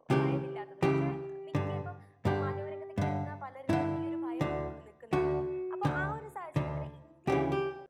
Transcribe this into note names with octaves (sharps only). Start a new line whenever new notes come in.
C#2 C#3 E3 G4
C#2 C#3 E3 G4
G2 D3
G2 D3 G4
G2 D3
G2 D3 E4
D2 D3
D2 D3 F#4
D2 D3
D2 D3
D2 C#3 E3 G4
G4